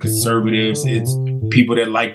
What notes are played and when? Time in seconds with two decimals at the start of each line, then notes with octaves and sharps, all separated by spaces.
0.03 A2
0.20 A#2
0.72 D3
0.83 C3
0.95 A#2
1.06 C3
1.41 A2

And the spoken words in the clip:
conservatives, it's people that like